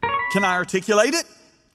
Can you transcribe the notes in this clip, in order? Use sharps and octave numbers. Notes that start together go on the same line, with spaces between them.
A#4
C#5
C#6
B5